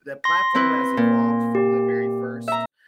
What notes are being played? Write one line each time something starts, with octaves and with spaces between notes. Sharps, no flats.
C6 A#6
C4 E4 B4
A#2
G4
E5 A#5